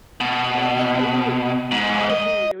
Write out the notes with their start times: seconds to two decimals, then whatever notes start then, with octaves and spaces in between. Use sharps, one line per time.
0.21 B2
1.72 G#2
2.10 D#5